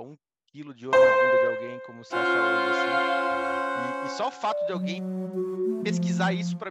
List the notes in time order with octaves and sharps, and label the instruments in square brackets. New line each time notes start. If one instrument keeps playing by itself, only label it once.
[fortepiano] C5
[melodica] C#4 C5 F#5 [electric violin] F4
[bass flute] D5
F#3
F#4
A3
F3